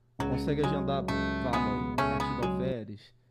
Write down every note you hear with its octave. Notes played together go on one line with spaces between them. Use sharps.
C#2 F#3
F#3 G#3
C#2 A3
B2 G#3 B3
C#2 A3 C#4
G#3 B3
F#3 G#3